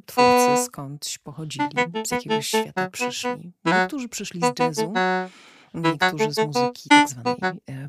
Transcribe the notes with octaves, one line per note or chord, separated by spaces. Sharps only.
B3
D4
B3
A3
B3
A3
A3
F#3
B3
B3
E3
F#3
B3
B3
A3
F#3
E3
F#3
A3
A3
B3
D4
B3
F#3